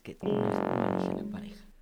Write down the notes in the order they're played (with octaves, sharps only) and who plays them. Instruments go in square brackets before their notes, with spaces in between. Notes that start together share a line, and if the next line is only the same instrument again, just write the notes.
[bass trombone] F#1 [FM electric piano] F#3 G#3